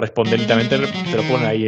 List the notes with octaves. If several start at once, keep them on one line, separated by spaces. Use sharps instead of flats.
F#3
G#3
A#3
G#3
G#3
G#3
F#3
F3
D#3